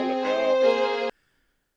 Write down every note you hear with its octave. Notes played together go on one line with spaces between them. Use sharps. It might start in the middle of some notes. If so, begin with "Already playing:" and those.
Already playing: C4 G#4
C5
A#3 G#4